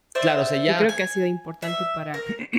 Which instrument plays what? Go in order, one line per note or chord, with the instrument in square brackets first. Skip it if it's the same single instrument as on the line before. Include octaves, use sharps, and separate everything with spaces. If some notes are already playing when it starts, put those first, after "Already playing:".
[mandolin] C5 D5 E5
G#5
E5
A#4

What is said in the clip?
Claro, o sea, Yo ya... creo que ha sido importante para